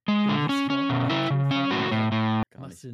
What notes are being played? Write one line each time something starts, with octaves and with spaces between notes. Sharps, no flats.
G#3
D3
C#4
C#4
B2
C#3 E4
C#3
C#4
A2 F#4
A2
A2